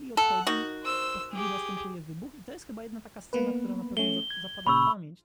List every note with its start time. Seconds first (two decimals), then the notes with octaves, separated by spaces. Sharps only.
0.17 A4 F#5
0.47 D#3 F#4
0.83 C5 E6
1.31 G4 G#4
3.33 A#3 B3 B4
3.97 A3 C#4 G7
4.30 G#6
4.67 A#2 C#3 B5 C#6 E6